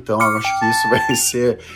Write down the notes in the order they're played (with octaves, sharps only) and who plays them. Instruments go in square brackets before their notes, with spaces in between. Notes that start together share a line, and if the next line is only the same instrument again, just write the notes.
[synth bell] D6 F6 C#7
G5
[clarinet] A5
[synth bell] F7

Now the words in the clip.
Então eu acho que isso vai ser